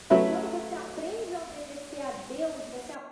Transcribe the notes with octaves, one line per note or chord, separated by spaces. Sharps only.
F#3 A3 C#4 E4 B4 E5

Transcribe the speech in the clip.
E quando você aprende a obedecer a Deus, você,